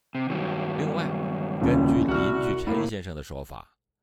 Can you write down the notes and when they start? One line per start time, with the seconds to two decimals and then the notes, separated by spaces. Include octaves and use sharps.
0.15 C3
0.29 G2 D#3 F#3
1.61 D#1 C2 C#3
2.08 C2 F#4 D5 F6
2.67 A2 A#3 E4